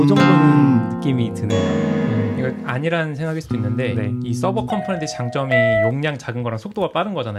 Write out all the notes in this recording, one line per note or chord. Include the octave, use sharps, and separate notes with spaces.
F3 A#3 C4
F#2 D#3 G#3 B3
B2
D#5 F5 F#5
E5 B6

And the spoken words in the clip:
그 정도는 느낌이 드네요. 음. 이거 아니라는 생각일 수도 있는데 네. 이 서버 component의 장점이 용량 작은 거랑 속도가 빠른 거잖아요.